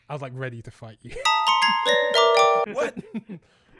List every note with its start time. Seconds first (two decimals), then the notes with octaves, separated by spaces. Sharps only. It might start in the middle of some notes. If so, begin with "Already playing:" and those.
1.25 A5 A#5 D#6 B6
1.47 A#5 C6 C#7
1.62 A#5 G#6 C7
1.86 B4 C#5 D5 A#6
2.14 A#4 E5 A#5 D6
2.35 D5 G5 D6